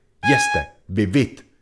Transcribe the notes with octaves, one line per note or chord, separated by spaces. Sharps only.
G#5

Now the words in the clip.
Jeste. Vivit.